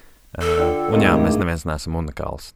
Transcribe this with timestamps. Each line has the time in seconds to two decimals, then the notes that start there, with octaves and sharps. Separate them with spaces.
0.41 A4
0.58 D3 F4 G5
0.92 C#2 A2 D#3 C4 G4
1.16 D4 G#4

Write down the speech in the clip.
Uh, un jā, mēs neviens neesam unikāls.